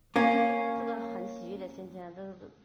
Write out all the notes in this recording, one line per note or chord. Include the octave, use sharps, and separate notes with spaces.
A#3 C#4